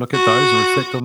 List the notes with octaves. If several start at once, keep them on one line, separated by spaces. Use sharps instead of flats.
F#4